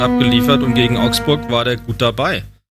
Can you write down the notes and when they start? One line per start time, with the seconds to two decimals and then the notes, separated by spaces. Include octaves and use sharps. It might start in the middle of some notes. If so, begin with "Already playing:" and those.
Already playing: B3
0.65 A#3
0.96 A#3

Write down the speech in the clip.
abgeliefert und gegen Augsburg war der gut dabei.